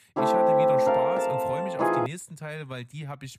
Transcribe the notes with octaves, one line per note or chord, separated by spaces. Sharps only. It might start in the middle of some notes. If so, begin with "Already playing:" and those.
A3 C4 E4 G4
A#4 F5 A5
A5
E3 D#4 F4 G#4